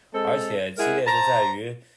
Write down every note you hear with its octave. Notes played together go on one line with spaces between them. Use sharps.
G#3 C4 A4
G#3 E4 G#4 A#4 F#5
C5 A5 A#5